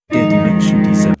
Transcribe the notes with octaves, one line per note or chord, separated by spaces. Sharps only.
F2 D#3 G#3 D#4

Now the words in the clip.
der die Menschen dieser